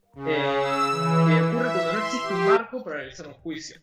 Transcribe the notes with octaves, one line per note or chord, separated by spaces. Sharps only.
C#3
E6
E3
E5
C6
G4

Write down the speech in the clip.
que ocurre cuando no existe un marco para realizar un juicio.